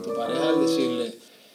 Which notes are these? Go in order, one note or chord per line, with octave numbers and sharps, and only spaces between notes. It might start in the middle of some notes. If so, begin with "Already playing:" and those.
Already playing: F#2
D5
E3 B3 E4 D5
C#5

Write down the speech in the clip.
tu pareja al decirle,